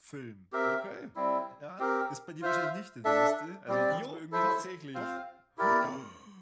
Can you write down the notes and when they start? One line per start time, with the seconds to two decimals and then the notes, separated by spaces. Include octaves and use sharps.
0.52 C4 G4 A#4 E5
1.16 G3 C4 E4
1.79 C4 G4 A#4
2.42 F4 C5 E5
3.05 D4 A4 E5
3.68 G3 C4 G4 D5
4.32 E4 A4 C5 E5
4.94 C4 F4 C5 F5
5.58 E4 G4 A#4 D5